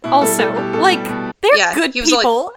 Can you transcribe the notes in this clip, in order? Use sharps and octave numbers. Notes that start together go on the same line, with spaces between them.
B2 E4
G3 A4
G3 A4
B2 G4
B2 A4
G3
B2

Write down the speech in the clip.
Also, like they're yeah, good he was people.